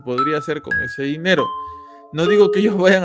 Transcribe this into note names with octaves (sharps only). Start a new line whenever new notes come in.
E6
G#6
C6
G#4